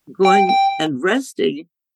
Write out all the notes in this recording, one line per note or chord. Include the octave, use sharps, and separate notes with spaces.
G5
G5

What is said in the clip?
going and resting